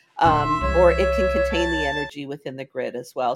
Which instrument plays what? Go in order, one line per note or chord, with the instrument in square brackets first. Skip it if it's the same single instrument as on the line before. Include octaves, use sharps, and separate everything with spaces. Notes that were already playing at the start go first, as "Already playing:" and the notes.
[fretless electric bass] D1 A#2 D4 [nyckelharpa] E5 [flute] C6
[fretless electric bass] C2 E3 [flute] C#5
[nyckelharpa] A5